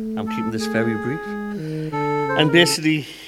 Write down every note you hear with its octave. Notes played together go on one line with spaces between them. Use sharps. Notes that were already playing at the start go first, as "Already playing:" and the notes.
Already playing: A3
A4
G#4
G#3
D#3
D3 A4
C#3 C5
B4
A#4
A4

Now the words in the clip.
I'm keeping this very brief. And basically,